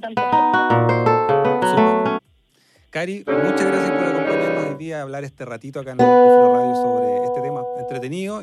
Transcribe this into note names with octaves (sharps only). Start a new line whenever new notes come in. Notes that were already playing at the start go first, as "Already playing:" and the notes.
B3
D#4
F#4
A#2
C5
A4
C#3
B3
F#3
A3
C#4
D#2 D3 C#4
A#2 C#3 G3 D#4 B4 C#5
B3 B4